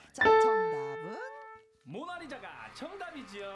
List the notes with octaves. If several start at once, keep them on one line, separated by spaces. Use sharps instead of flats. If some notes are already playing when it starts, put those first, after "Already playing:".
A4 A6